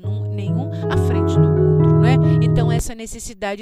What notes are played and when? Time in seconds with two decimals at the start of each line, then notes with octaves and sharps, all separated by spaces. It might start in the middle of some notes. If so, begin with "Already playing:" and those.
0.03 G#2
0.47 E3
0.82 G#4
0.91 F#2 F#4
1.13 E4
1.35 D#3 G#4
1.56 F#4
1.79 A#2 E4
2.23 A#2 D#4